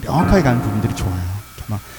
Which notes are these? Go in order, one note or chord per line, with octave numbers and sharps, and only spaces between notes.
A#1 E2 C#3 D#6 G6 D7